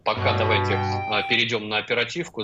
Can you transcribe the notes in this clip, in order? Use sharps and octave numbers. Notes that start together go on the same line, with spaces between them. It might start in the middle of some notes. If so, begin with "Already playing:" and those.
G2 B2 B3 A#4 C#5
G5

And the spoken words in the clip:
Пока давайте перейдем на оперативку.